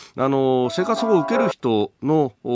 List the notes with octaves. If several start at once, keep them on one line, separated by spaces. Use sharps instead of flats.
E4
C#4
G4 C#5 F5 B5
C#3 G3 C4 C#4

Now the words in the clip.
あの生活保護を受ける人の